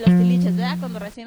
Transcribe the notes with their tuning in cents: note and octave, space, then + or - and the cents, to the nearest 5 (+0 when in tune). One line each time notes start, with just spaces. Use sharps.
F3 +25